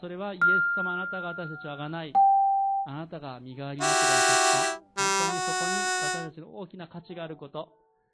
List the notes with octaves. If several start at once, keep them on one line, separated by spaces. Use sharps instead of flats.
F6
G5
E4 F#4 G4
G3
F#4